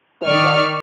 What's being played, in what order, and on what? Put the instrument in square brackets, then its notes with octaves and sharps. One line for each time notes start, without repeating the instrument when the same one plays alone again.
[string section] D#3 D5 C#6 F6